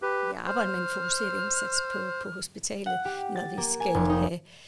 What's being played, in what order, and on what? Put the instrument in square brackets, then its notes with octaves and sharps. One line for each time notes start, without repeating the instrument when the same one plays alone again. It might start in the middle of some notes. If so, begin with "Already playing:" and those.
[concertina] G4 B4
[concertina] C5 [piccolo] F6
[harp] F#5
G4
A6
A#3
G#5
F1
D#4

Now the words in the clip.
jeg arbejder med en fokuseret indsats på, på hospitalet, når vi skal have